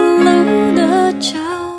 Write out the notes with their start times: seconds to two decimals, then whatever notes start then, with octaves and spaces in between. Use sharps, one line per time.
0.16 G#3 C#4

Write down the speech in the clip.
路的交